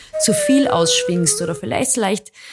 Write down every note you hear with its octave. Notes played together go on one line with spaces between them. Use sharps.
D#5
D#5
D5
B4
A#4
G#4
A#4
G#4
G#4